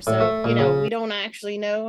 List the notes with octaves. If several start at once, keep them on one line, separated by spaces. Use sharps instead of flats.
A2
A3
A#2
C#3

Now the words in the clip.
So, you know, we don't actually know.